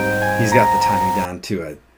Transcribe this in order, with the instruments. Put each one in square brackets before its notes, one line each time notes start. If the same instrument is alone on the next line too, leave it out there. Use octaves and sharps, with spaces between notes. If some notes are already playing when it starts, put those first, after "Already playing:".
Already playing: [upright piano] G#2 G3 C4 D#4 [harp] G5
[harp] G#5
A#5
A#5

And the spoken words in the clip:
He's got the timing down to a